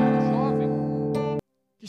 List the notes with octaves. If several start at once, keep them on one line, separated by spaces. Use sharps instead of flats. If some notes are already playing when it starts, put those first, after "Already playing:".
Already playing: E2 D3 A3 C4
D4